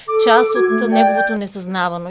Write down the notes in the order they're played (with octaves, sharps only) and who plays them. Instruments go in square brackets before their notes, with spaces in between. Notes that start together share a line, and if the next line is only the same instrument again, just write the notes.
[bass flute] A4 [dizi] D6
[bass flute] F#4 [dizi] G#6
[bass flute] A3
[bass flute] D5 [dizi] G5
[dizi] G6